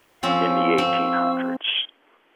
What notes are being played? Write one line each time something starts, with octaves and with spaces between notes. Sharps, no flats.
F3 C4 C#4 F5 C#6 E6
C4